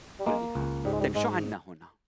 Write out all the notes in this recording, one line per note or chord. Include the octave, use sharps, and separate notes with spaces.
G3
G#3 A#3
C#2
G#2 G3
G#3
G3
G#2 G#3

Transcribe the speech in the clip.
كلها. طيب شو عنا هنا؟